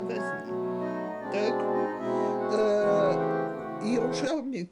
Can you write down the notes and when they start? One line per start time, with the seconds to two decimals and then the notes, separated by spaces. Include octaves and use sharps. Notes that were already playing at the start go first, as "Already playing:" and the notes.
Already playing: B2 F#3 A3
0.14 C#4 C#5
0.41 B2 F#3 A3
0.81 D#4 D#5
1.20 B2 G#3 C4 D4 D5
1.47 D4 D5
1.73 D#4 D#5
1.99 B2 G#3 C4 E4 E5
2.39 F#4 F#5
2.78 C#3 E3 A3 C4 F#4 F#5
3.19 G4 G5
3.57 C#3 E3 A3 C4 F#4 F#5
3.98 F#5
4.09 G5